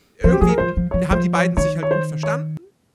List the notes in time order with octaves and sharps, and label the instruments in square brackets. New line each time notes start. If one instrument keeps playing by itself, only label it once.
[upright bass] F3 [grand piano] C5
[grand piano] G4
[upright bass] F3 [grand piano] G#4
[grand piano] A#4
[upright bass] F3 [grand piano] C5
[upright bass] F3
[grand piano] C#5
[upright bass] F3
[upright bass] F3 [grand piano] C5
[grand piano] C#5
[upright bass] D#3 [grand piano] C#5
[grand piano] C#5
C5
C#5